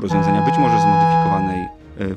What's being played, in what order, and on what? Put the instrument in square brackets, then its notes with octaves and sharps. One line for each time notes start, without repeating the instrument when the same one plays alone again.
[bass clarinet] E3 [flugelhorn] G#5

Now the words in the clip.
rozwiązania, być może w zmodyfikowanej e,